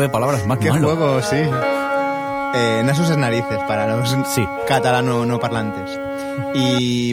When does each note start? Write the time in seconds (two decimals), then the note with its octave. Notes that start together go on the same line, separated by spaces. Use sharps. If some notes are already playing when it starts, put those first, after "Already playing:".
Already playing: C#3
0.54 F3
0.94 G#3
1.07 A#3
1.20 G#3
1.34 A#3
1.51 D#4
1.61 C#4
1.89 C#4
3.77 C#4
4.57 A#3
5.27 A#3
5.38 C#4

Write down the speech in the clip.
de palabras más ¿Qué malo. juego? Sí. Eh, Nasus es narices para los Sí. catalano no parlantes. Y